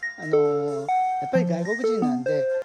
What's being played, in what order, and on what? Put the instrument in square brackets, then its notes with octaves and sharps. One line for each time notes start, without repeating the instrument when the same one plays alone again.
[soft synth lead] A#6
A4
F#5
F3
A#6
A4
B3
C5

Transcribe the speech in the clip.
あのー、やっぱり外国人なんで